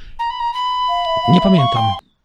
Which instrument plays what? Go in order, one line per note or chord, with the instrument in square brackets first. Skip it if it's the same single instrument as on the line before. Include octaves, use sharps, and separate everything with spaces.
[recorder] A#5
B5
A#5
B5
[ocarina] F5
E5
F5
E5
[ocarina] F5 [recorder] C#6
[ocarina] G5 [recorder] C6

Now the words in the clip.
nie pamiętam.